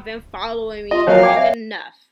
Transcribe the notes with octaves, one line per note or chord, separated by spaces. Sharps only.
F4 D#5
F3 F#3 A#3 C#5 D#5 F5 G#5
C#5 D5 G5 G#5 D6
E5